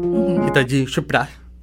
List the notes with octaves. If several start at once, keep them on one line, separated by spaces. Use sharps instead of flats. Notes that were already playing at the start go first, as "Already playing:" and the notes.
Already playing: F3
C#4
G#3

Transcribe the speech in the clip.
Mhm. C'est-à-dire, sur place.